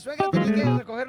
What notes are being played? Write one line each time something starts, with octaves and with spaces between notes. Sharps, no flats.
G4
E3 F#3 G#3 F4
G#3 A3
B2 G#4